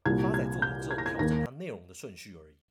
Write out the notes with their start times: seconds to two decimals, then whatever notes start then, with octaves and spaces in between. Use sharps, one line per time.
0.06 C2 A#2 G3 G#6
0.34 G#6
0.62 G6
0.91 G#6
0.98 A#6
1.06 G#6
1.19 D#2 D#3 A#3 A#6